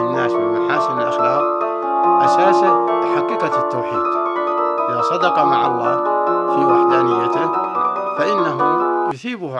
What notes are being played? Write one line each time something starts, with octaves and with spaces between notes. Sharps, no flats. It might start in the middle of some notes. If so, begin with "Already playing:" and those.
Already playing: F3 D4
A#3
A3 C#6
F4
A3 D6
D4
A3 E6
F4 D6 D#6
A3 D#6
C#4
F3 D#6
D4 D#6
F4 D#6
A#3 D6
A3 C#6
F4 C#6
A3 C#6
C#6
D4 D6
A3
F4 E6
D#6
A3 D6
C#6
D4 B5
D#6
A#3 E6
E4 D#6
A#3 E6
C#4 D#6
F3 D6
B3
D4 E6
G#3
F3 E6
C#4
D6
F4 D#6
A#3 E6
F#3 D#6
E4 D#6
F#3 E6
D#6
B3 D6
D6
G3 D#6
D#6
D4 D#6
D6
F4 C#6
B3 D6
G#3 E6